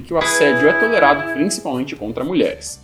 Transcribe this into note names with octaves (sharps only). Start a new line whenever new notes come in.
E4 G#4 B4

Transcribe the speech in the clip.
que o assédio é tolerado principalmente contra mulheres.